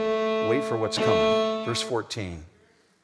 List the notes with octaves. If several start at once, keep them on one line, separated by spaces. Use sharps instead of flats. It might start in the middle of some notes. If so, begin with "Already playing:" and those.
Already playing: A3
A3